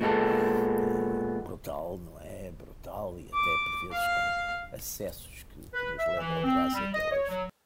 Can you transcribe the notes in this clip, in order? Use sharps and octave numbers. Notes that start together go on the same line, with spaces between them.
A#2 G#3 B3 A4
D6
F5
B4
E5
E3
C4
G3
D#5
C#5
F#3